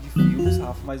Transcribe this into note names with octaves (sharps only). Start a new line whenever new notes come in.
D#3 F#3 B3
F4
F2 F#4